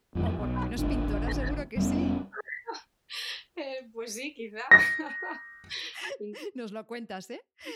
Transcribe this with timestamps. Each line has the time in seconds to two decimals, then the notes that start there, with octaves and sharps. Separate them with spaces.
0.15 F2 G#2 E3
0.38 B1
0.76 D1 G#1 D4
1.76 F1 G3 B3 C#4
4.71 A#6